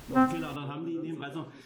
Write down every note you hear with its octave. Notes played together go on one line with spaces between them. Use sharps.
C4